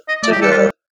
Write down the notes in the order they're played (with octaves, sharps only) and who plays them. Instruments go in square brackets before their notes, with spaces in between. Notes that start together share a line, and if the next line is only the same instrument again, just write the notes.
[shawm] D#5
[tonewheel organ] A3 [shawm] D5
[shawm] G4
[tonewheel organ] G3
[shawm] A4
F4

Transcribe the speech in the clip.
这个